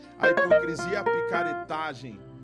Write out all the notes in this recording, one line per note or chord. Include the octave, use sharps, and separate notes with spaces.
F4 C5
C#5
A#4 D#5
F4
A#4
F4